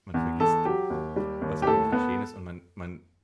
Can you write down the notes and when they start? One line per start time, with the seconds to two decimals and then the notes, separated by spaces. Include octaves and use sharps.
0.14 E2
0.40 E2 A4
0.65 F#3 G4
0.90 D#2
1.16 G3
1.42 D#2
1.62 G4
1.67 A2 A4
1.92 B3